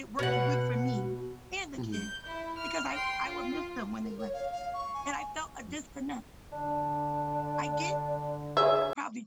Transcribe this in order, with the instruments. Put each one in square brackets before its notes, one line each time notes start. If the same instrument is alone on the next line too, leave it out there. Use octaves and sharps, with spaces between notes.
[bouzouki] B2 F#5
[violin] G6
E4
F6
G5 C6
F4
[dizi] A#4
C#5
F5
F5
C#6
G#5
[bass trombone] D3 [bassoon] D4
[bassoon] C#3 [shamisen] G#4 E5